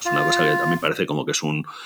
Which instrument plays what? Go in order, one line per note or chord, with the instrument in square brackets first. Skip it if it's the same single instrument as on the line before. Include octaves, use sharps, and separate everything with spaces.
[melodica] F4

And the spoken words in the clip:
es una cosa que también parece como que es un